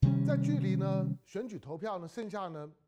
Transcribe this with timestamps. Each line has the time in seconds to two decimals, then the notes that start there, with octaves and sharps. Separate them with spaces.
0.02 C3 D#3 G3 C#4